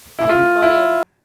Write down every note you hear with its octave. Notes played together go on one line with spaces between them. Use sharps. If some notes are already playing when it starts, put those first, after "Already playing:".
E4
F4
E4